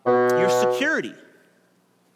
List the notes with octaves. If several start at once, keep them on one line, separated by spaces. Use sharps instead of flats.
B2